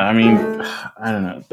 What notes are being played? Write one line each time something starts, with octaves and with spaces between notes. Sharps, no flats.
G#4
G#3
A3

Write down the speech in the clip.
I mean, I don't know.